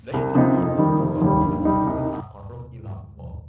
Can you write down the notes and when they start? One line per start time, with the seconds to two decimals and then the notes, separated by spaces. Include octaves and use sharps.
0.13 C2
0.35 C3 F3 D#4
0.57 F2
0.78 D#3 G3
1.00 F1
1.22 D#2 D#3 G3
1.44 G2
1.65 G3 D#4
1.87 C2